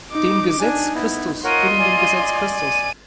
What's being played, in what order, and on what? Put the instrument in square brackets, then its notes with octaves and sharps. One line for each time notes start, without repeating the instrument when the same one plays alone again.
[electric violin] D#4 D6
[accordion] D4 G#5 [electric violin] D#4
[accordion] B3 E4
[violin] F4 D#7 [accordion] A#4 C#5 F#5 [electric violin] D#5 C6
[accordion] D5 G#5
[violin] D#7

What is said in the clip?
dem Gesetz Christus, bin in dem Gesetz Christus.